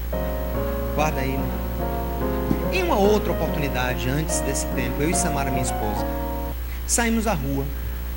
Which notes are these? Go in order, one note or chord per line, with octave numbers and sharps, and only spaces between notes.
C#3 F#3 C4 D#5
A#2 G#3 C#4 C#5
C#3 F#3 A#3
A#2 F#3 C4
C#3 F3 A#3 C#5
C3 F3 G#3 C4
C#3 F#3 A#3 C#4 C5
A#2 G#3 C4 A#4
D#5
C#3 F#3 C4
F3 C4
D#3 A#3 C#4 D#5
C3 D#3 F#3 C#4
A#2 F#3 A#3 F5
A#2 F#3 C4 F5
F#5
G#5
D#3 A#3 C#4 A#5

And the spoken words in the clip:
Guarda aí no em uma outra oportunidade, antes desse tempo, eu e Samara, minha esposa, saímos à rua